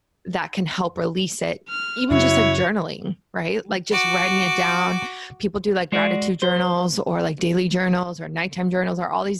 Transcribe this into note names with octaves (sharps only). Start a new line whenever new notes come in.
F6
F#2 C#3 E4 F#4 C#5
F#4 D6
G#3 F#4 D5
C5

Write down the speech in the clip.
that can help release it even just like journaling, right? Like just writing it down. People do like gratitude journals or like daily journals or nighttime journals or all these